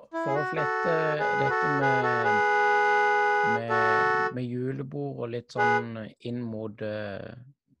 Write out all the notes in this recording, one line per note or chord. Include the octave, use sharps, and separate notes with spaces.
E4
G#4
F#4
F#4 A4
G#4 B4
B4
F#4 A4
G#4 B4
F#4 A4
G#4 B4
F#4 A4
G#4 B4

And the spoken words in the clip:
for, å, flette dette med, med, med julebord og litt sånn inn mot eh,